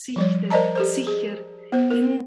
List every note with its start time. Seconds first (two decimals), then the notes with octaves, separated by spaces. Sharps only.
0.16 F3 G3 C#5
0.50 A#4 C5 D5 D#5 A5 A#5
0.75 G4 A4 C5
1.07 G#4
1.72 B3 C5
1.91 A#4